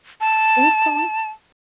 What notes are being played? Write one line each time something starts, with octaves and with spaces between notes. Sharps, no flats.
A5